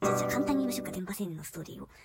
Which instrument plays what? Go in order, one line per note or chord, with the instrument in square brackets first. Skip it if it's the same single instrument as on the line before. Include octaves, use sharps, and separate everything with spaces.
[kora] G2 B2 G4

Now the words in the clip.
ちょっとじゃあ簡単に言いましょうか、電波青年のストーリーを。